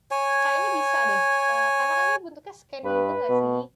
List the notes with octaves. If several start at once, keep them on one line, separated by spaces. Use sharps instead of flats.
C#5 G#5
G2 B4
B2